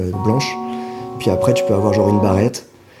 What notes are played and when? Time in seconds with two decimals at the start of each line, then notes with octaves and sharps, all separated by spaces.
0.13 C4 F#4 A#4
0.40 A#2
0.68 A#2
0.96 C4
1.23 F#3
1.51 C4
1.78 F#3 G#4 C5
1.99 A#4 C#5
2.06 A#2
2.20 C5 D#5
2.33 C4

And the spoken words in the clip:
blanche, puis après tu peux avoir genre une barrette